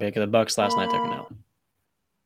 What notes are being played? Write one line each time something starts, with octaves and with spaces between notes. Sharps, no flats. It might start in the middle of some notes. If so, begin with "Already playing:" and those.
A#3 B5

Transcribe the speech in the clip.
Because the Bucks last night took an L.